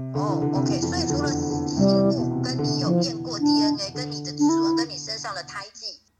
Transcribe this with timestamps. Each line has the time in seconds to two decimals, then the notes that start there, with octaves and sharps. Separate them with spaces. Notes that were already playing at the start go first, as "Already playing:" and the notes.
Already playing: C3
0.15 D3
0.28 E3
0.42 D3
0.55 C3
0.68 E2
0.83 F2
0.96 E2
1.10 D3
1.23 D3
1.51 D3
1.77 C3 G3
1.91 E3
2.04 E3
2.17 B2
2.31 C3
2.59 D3
2.85 E3 F3
3.40 D4
3.95 D3
4.39 D4
4.49 E4